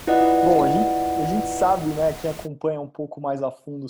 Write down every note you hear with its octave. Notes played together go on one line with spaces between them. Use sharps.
E4 F4 B4 D5 D#5 F#5